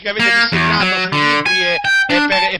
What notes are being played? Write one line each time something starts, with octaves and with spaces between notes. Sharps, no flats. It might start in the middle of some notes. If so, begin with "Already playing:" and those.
A#3
E2
F#3
D3
G#5
G5
D4
A5